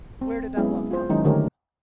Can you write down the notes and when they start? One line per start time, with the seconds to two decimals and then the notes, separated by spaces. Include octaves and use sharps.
0.21 C4
0.57 F#3 G#3 B3 C#4 E4 G#4
0.91 F4 C5
1.09 D#3 F#3 G#3 C#4 D#4 E4
1.25 D3 D#3 A3 G4 A#4 C#5